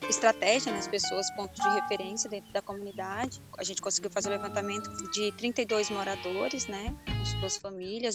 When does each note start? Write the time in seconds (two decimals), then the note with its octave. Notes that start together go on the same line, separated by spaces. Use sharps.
0.02 D4 A4 C5
0.53 D#3 G#3
0.67 E2 G3 D#4 F4 A#4
1.04 F#5
1.60 G5 G#5 D6 G6
4.24 G#2 E6
5.70 A#4 G#5
6.87 D4
7.08 A1 E3 G#4